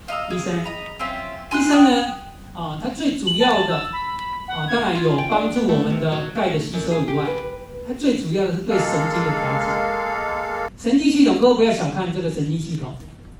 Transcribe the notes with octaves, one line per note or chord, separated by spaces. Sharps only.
F4 D#5 A#5 E6
G#4
D#5 A#5 B5
C4 C#4 F4 E5
G#5 C6 E6 F#6
F#4 G5 D#6
F#7
A5
E6
B5
F#5
G#6
F4
G5
D4
B3
A3
C3
F#3
A3
F#2
G#4
G4
B4
G#3 A#3 A4 F5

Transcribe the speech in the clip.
第三。第三呢，啊，它最主要的，啊，当然有帮助我们的钙的吸收以外，它最主要的是对神经的调节。神经系统，各位不要小看这个神经系统，